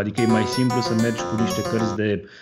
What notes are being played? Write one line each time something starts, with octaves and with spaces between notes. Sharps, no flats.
F#4
B2
B4
B3
F3
D4
F2
F#2
C#5
F3
F2